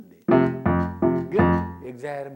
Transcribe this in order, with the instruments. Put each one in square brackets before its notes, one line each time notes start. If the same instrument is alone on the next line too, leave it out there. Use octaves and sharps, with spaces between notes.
[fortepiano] C3 F3
F2
C3 F3
F2